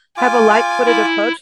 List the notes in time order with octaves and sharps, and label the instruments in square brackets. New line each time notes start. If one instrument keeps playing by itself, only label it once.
[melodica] F4 D6 [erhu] G#5
[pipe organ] E4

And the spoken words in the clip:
have a light-footed approach.